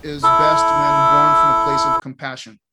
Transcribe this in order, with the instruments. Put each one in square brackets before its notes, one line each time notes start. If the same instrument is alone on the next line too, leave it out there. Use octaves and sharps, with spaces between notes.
[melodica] E4 A4